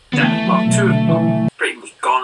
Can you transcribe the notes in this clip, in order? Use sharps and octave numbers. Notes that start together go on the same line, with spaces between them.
D3 B3
E3 A3
F#3
B2
D3
E3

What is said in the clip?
that well two are pretty much gone.